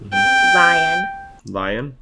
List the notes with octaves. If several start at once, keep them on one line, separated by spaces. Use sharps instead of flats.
G5